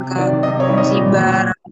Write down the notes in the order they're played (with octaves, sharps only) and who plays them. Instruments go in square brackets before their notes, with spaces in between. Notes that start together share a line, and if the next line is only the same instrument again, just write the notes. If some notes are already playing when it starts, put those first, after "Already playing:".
Already playing: [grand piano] C3
D#3 F#3 D5
C3 D#5
C#5
D#3 G3
D#5
A#2
F#3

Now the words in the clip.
ke Sibar atau